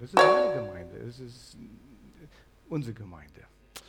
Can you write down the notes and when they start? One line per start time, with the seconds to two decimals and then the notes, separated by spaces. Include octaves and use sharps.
0.17 F#4 C#5 D5